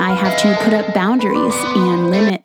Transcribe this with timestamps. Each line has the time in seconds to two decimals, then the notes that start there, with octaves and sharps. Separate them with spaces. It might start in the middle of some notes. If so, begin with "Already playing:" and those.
Already playing: B4 B5
0.09 F5 F6
0.25 G#3 E5 E6
0.57 A4 A5
1.19 B4 B5
1.30 C6
1.35 D5 D6
1.51 B3 D5 D6
1.66 C6
1.79 B5
1.93 C5 C6
2.14 A3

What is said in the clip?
I have to put up boundaries and limit